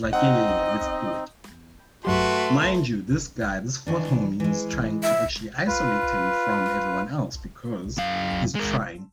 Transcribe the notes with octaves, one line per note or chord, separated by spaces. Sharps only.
C4 D#4 D#5 F#5
G2 F#3 A3 F#4 G4 B4 C6
D#3 E3 D4
E3 G#3
E5
F4 B4
F#2 F5
G#3 A#4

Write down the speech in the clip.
like, "Yeah, yeah, yeah, let's do it." mind you, this guy, this fourth homie, is trying to actually isolate him from everyone else because he's trying